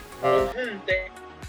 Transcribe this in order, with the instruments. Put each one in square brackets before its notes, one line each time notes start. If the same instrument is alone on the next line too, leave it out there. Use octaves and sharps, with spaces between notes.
[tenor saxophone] C3 [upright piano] D5 F5